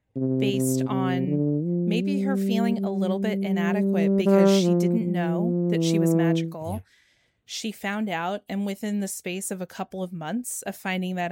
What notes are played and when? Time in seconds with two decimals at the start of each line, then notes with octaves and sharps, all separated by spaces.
0.16 C3
0.53 C3
0.90 C3
1.27 D3
1.64 F3
2.02 G3
2.76 G3
4.25 G3
4.62 F3
5.00 F3
5.74 E3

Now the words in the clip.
based on maybe her feeling a little bit inadequate because she didn't know that she was magical. Yeah. She found out, and within the space of a couple of months of finding that